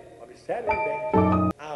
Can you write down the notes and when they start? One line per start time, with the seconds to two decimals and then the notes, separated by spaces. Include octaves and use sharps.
0.67 D#5 A5 D7
1.13 F#2 A#2 D#4 A4 D6
1.32 D#6